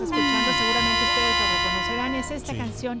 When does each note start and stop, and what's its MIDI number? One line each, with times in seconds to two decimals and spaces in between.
0.14 2.34 65
0.14 2.34 83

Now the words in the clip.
escuchando? Seguramente ustedes lo reconocerán. Es esta Sí. canción